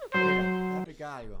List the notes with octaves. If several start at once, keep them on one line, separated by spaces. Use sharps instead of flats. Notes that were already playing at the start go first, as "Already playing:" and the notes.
F#3 C5